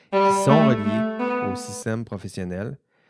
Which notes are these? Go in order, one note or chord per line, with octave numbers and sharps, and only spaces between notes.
G3
A3
A3
B3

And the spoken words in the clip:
qui sont reliées au système professionnel.